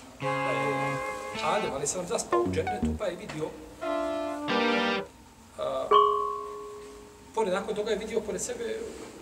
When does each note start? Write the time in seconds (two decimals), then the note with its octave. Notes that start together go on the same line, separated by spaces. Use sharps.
0.22 C#3 G#4 C5 C#6
1.35 A3 A4
2.33 F4
2.46 F#2
2.67 F#5
2.82 D#2
3.82 D4 F4 E5
4.50 G3 A#3 D#4 G4 A#4 B4
5.91 G#4 C6 C#6